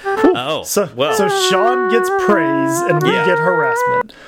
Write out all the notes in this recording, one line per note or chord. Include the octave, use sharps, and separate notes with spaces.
G4
A4
A4
G#4
G4
F#4
G4
F#4
E4
F4
F4
F#4
A#4
B4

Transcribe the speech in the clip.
Whew. Oh, so well, so Sean gets praise and we yeah. get harassment.